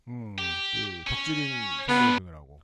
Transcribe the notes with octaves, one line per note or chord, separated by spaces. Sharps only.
G4
C#4
B3 D4 F4